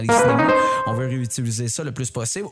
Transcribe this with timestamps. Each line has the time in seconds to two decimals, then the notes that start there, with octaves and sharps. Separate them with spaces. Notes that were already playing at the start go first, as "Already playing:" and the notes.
0.09 A#3
0.19 B4
0.29 C#4
0.39 D#4
0.49 C5